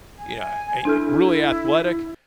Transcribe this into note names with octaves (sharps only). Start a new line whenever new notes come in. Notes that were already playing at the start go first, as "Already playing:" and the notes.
G#5
D4 E4 A4 F6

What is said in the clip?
you know, really athletic,